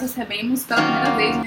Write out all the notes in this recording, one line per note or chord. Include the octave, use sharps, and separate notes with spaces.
D#3 F#3 A#3 C#4 F4
A#3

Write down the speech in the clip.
recebemos pela primeira vez uma